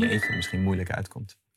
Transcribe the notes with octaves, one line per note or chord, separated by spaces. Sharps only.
A6
A#6
B6
F#7